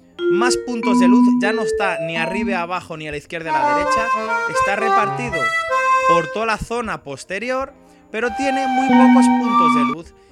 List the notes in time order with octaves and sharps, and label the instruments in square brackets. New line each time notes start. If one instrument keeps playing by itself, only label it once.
[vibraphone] F4
A#4
B3
A4
E5
A#3
[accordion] D#4
D4
C5
A3
A#4
C5
G4
C#3
E5
C5
[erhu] G5
[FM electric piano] B3 A#5
[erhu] D6